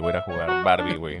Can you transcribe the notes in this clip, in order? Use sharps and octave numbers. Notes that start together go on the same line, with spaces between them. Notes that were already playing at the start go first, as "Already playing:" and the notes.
E5
C#5
F#4
D#5
D4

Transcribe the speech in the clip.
Voy a jugar Barbie, güey.